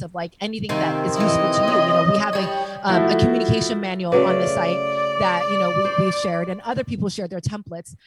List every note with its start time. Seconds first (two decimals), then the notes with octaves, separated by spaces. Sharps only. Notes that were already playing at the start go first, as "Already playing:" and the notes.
0.69 C3 D#3 A#3 C4
1.16 E3 E4 D#5
1.68 F#3
2.33 G3 C#5
2.89 F3 A3 E4 F#4
4.12 C#3 F#3 A3 B4 D5
5.85 C5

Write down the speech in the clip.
of like anything that is useful to you, you know, we have a, um, a communication manual on the site that, you know, we, we've shared and other people shared their templates